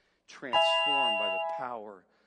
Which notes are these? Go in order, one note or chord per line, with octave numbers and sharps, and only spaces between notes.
E5 G#5 B5 F7